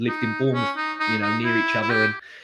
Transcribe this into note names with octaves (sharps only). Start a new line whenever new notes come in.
D#4
C#4
D#4
D#4
D#4
E4
E4
G4